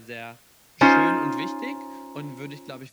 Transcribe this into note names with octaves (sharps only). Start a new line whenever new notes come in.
C#4 D#4 F4 C5